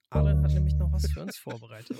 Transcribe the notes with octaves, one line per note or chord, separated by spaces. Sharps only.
D2